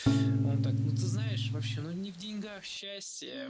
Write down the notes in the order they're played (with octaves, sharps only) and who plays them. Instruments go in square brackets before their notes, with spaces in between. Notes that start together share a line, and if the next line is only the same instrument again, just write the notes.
[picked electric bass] A2 C3 C#4